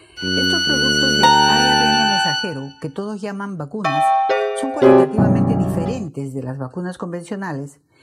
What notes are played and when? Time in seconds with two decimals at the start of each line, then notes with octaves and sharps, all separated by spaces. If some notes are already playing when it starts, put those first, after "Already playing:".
0.22 F#2 F#6
0.67 D2
1.23 G5 A5 A#5
3.84 E5 G5 C#6 E6
4.29 G#4 C5 E5
4.82 C3 C4 F#4 G#4 C#5 D5
5.18 B1 F#2 D3 E3 F#3 G3